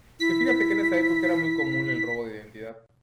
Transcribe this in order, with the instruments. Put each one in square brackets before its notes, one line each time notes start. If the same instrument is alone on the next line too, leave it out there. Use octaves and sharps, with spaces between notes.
[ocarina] E4 [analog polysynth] B6